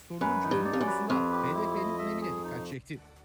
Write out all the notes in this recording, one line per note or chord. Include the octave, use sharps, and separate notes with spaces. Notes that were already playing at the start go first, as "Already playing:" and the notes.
F#2 B4
D#4
G2
D5
F2
F#2
B4
F2 B4
G4
E4
D#5
E5
G#4
D#4